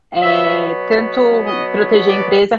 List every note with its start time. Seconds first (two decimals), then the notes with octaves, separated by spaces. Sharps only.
0.21 B2 F#3 B3 E5
1.46 D#5
2.09 D5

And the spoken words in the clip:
é, tanto proteger a empresa